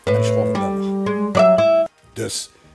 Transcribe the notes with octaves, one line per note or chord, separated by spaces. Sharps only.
A2 B4
G3
G#3
F#3 D5 E5
E4